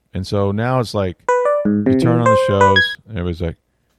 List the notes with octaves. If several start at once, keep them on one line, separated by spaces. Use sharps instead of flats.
B4
D5
G#2
C3
E3
C5
B4
G#6